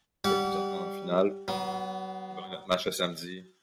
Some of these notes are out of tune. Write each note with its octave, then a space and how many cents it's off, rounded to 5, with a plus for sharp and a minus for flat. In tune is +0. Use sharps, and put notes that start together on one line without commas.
G3 +0 F#5 +0 D6 -45
F#3 +35 B3 +0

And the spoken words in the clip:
Eux nous attendent en finale. On gagne notre match le samedi.